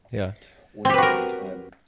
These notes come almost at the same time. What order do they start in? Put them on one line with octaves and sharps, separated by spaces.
C4 G4 B4 F#4 A#4